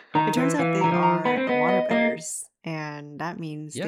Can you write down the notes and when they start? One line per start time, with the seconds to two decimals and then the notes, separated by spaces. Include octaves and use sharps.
0.15 D#3 A#5
0.37 E3 C5
0.59 E3 F5
0.81 E3 A#5
0.92 F3
1.03 A#5
1.25 B3 B5
1.37 C4
1.47 B3 D#5
1.69 D#5
1.91 A#3 D#5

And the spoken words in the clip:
It turns out they are waterbenders, and that means Yes.